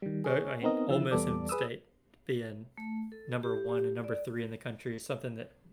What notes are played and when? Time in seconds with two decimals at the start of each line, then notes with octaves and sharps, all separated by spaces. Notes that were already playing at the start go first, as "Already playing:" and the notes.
0.02 D#3 G3
0.24 G#4 C#5
0.62 B3 C4 D#4 A#4 D#5
0.89 D3 F3 E4 E6
1.11 E2 G3 B3 A4 D5 D6
1.49 G#4 B4 D#6 E6
2.78 A3
3.12 A4
3.43 G4
3.69 G4
4.04 D5